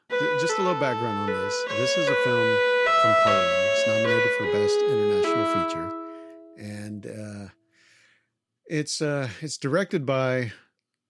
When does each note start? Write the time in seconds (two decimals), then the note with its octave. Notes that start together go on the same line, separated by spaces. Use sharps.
0.11 B4
0.49 A4
1.28 B4
1.68 C#5
2.08 B4
2.86 E5
3.26 C#5
4.06 B4
4.45 G#4
5.24 E4